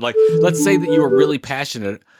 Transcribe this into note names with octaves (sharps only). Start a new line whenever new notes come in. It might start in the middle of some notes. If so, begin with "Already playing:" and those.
A4
E3
D4
B4
G4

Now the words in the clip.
Like, let's say that you were really passionate